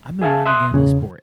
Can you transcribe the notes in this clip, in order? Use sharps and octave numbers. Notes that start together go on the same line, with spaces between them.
G#4 E5 F5 G#5 A5
E5 C6 D#6 F#6
E2 C#3